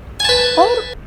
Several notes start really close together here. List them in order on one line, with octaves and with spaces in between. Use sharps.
G#5 A5 B4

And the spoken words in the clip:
और